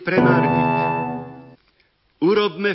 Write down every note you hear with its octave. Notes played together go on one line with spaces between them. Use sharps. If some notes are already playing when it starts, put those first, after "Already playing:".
E2 C3 D#3 B3 C4 A5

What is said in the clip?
premárniť. Urobme